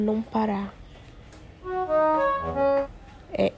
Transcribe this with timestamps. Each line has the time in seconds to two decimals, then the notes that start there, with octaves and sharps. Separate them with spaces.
1.65 F#4
1.87 D#4
2.17 C#5
2.38 E2
2.54 C#4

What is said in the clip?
não parar. É